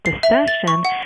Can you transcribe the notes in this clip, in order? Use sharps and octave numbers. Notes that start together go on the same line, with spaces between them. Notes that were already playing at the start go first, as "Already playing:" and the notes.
C7
E5
A6
C#6
F#5